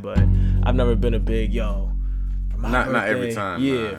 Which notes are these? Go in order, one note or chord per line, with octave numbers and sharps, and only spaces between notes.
F#1 F#3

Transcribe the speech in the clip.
but I've never been a big yo. For my Not- birthday, not every time, Yeah, nah.